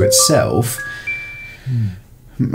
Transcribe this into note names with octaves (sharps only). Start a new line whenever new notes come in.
C5
D6
G#6
D7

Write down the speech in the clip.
itself. Hmm.